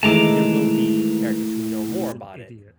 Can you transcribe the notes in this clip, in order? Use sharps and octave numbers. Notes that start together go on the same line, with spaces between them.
D#3 E3 G#3 A3 E4 A5 A#5 D6